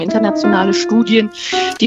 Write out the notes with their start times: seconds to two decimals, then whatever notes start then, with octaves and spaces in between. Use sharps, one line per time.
0.08 E4
0.26 D#4
0.44 F4
1.52 F#4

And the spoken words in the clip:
internationale Studien, die